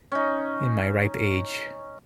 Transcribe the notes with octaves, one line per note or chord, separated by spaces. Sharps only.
C#4 D#4